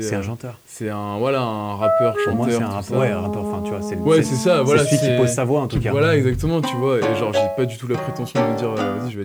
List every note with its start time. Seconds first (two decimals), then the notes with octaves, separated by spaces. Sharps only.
1.82 E5
2.14 G#4
2.31 A#3
2.87 G#3
4.22 A3
4.83 D#5
5.76 A2
6.32 F1
6.63 C4 B5
7.02 D3 A3 C#4 F4
7.34 C#5 E5 G5 G#5
7.94 D#3 F#3
8.35 D3 A#3 C#4 D4 G4 D5
8.77 E2 B3 D4 F5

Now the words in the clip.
C'est un euh, chanteur. c'est un, voilà, un rappeur, Pour chanteur, moi, c'est un ça. Ouais, un rappeur. Enfin, tu vois, c'est le. Ouais, c'est ça, voilà. c'est celui qui pose sa voix en tout cas. Voilà, exactement, tu vois. Et genre, j'ai pas du tout la prétention de me dire, euh, vas-y, je vais